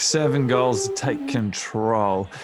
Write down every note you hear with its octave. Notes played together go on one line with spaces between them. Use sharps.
A#4
A4
G#4
F#4
G4
D4
C#4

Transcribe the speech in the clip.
Seven goals to take control